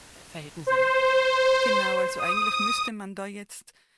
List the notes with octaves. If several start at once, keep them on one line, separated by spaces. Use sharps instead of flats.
C5
D#6